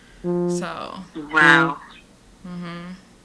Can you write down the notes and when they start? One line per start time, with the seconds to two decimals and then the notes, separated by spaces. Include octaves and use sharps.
0.24 F3
1.41 E3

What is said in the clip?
So Wow. Mhm.